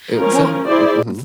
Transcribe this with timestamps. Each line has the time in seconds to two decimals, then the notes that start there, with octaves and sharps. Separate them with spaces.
0.16 F3 C#4 A#4
0.66 E4 G#4 C5 D5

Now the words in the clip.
Е, Бо- Це, мгм.